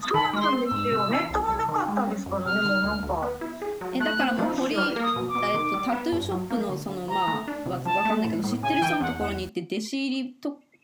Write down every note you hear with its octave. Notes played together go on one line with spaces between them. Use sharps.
D#3 B5
G#3
C6
C4
E6
G#2
C3
E3
C2
C2
D#3
G#3
C#4
F#2
C3 F6
D#3
D2
D2
B3
E4
G#4
F#3
A3 F#6
C4
F3
F3
G3 F6
A#3
D#6
B2
D6
B2
D#3
G3
B3
G2
F#3
A#3
D3
D3
F3 A#5
A3
D4
C3
F3 A5
A3
A2
A2
C#3 G#5
G#5
E3 G5
E2 F#5
E2 F#5